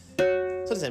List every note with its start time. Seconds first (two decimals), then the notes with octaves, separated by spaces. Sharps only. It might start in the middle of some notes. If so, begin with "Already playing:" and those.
0.19 F#4 C#5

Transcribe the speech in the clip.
そうですね。